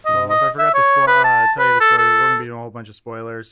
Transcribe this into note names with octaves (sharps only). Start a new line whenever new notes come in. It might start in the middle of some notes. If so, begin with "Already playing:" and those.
D#5
D#5
E5
C#5
B4
A5
B4
A4
A4